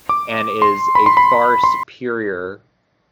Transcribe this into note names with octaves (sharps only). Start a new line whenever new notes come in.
D6
C6
B5
C6
B5
C6